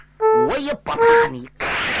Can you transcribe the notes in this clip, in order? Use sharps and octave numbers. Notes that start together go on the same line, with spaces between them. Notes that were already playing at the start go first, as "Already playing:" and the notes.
A4
A#4